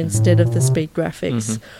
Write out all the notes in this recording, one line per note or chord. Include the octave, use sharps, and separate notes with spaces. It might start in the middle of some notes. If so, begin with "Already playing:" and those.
A2
A#2
C3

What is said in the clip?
instead of the speed graphics Mhm.